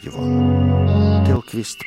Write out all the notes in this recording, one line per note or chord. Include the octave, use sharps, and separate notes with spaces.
F#2 C#3 B3
G#3